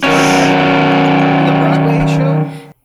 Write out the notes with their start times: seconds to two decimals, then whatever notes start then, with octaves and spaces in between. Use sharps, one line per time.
0.04 D#3 F#3 C#4